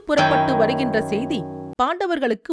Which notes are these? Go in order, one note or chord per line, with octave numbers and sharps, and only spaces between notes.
F#2 D#3 E4 G5